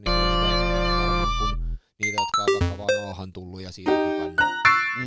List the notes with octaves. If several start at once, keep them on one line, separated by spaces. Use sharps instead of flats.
E1 F3 D5
C7
A#5
E6
G4
F2
C5
D#4 G4
A#5 F#6
C#6 E6 A6 C7 D7